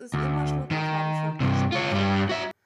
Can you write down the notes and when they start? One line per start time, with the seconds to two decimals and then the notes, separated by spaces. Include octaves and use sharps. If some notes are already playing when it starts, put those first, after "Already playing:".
0.14 D2
0.71 D#3
1.40 G2 C3
1.72 F4 C#5
1.91 G2 G3
2.29 F#4 E5